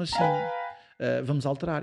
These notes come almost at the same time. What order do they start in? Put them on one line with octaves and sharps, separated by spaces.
A#5 F5 G#5 B4 G5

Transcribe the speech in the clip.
assim. Uh, vamos alterar.